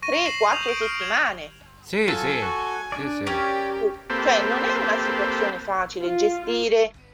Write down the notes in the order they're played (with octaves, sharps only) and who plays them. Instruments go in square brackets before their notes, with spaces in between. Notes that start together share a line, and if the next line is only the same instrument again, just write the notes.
[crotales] C#6 A#6 D#7
A#6 C7 E7 F#7
D#6 G6 F7
D7 F#7
F6 D7
F6 G#6 E7
[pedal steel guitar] F#3 F4 A5 [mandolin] A4 [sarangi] G#5
[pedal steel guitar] F#4
D4 D5
[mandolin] C#4 [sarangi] G4 [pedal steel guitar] A#4 C#5 D5
[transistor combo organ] A#3 C4 G4 A4 B4 C5
[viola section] F4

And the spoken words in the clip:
tre, quattro settimane. Sì, sì, sì, sì. Cioè non è una situazione facile gestire